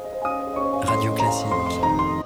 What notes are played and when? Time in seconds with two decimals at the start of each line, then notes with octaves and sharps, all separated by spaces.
0.24 C#4 D#6
0.56 C#4 C#6
0.88 A2 C6
1.20 A3 A#5
1.51 F2 C6
1.66 C6
1.83 D#3 A#5
1.99 C6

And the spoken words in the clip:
Radio Classique.